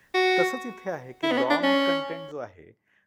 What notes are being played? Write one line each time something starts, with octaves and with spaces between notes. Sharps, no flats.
F#4
E4
B3
C#4
D4
C#4